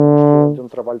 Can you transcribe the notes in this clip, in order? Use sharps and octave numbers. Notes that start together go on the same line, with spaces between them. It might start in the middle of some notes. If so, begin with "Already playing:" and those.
Already playing: D3